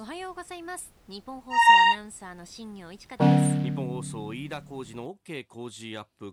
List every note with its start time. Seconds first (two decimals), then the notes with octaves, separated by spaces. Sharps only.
1.49 A#5
3.20 D3 F#3 B3 C#4 F#5